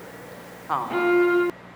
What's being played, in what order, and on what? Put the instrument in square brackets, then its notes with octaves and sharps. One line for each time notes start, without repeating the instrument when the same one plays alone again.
[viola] F4